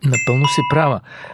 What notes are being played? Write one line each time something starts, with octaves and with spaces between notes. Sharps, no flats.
C7 E7
B5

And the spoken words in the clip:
Напълно си права.